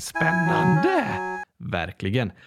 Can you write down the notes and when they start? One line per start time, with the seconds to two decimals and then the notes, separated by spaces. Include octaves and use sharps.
0.15 E4 G#5
0.45 F#3
0.75 C#4
1.06 F#3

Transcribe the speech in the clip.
Spännande! Verkligen.